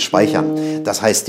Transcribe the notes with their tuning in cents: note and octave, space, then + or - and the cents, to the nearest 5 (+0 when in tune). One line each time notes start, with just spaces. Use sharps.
D#3 -10